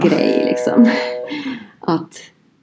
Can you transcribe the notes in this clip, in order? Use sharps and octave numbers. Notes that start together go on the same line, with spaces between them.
B2